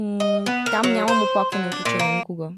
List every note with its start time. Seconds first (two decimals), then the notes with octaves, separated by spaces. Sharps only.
0.20 D#5
0.46 B3
0.66 A#4
0.83 F#3
1.08 C5
1.52 F#3
1.72 D4
1.85 A#2
1.99 A#3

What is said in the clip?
Там нямам оплакване от учение никога.